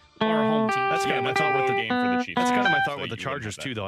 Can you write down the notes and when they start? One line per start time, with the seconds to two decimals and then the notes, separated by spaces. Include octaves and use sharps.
0.21 A3
0.69 G4
1.36 G4
1.90 B3
2.37 B3
2.65 G5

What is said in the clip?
are home team. That's yeah, kind of my that's a thought road with the game for the Chiefs. That's kind of my thought so with the Chargers too, though.